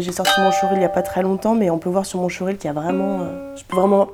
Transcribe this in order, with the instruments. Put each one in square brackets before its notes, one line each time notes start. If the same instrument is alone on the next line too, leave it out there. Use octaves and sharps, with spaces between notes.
[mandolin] D5 G5 D#6
[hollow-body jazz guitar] C#4
C6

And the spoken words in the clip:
j'ai sorti mon showreel il n'y a pas très longtemps, mais on peut voir sur mon showreel qu'il y a vraiment. euh, je peux vraiment